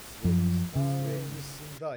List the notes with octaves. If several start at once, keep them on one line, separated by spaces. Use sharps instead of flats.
F#2 F3
C#3